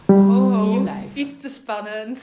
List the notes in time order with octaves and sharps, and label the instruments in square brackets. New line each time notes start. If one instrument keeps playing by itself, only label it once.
[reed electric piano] G3